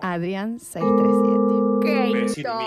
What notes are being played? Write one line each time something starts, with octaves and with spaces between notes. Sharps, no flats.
G#3 B3 A4 A#4 C5 D6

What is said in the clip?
Adrián 637. ¡Qué Besito mío.